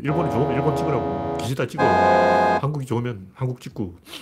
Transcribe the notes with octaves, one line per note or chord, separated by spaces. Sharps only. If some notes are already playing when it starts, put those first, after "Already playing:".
E2 C#3
F#2 F3 G#3 B3 C5 G#5